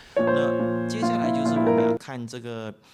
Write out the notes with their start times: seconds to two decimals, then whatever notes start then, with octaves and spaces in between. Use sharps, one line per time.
0.16 A#2 F3 C#5
0.27 C5
0.59 A#2 F3
1.02 A#2 F3 F4
1.24 E4
1.45 A#2 F3 F4
1.56 E4
1.67 A#4
1.78 A#4